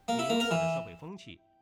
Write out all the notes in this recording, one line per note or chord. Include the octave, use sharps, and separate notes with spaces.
A#3
E4
A#3
A#4
E3